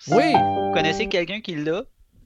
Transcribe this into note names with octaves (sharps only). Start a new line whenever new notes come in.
D#3 F5
G2 G5
G3
G3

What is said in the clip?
Oui, connaissez quelqu'un qui l'a,